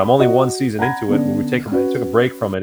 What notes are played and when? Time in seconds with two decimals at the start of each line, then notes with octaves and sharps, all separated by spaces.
0.03 B5
0.19 F#4 D#5
0.79 F#5 A#5 B5 G#6 A#6
1.08 D3 B3 C#4 D4
1.72 C#4 F#4 B4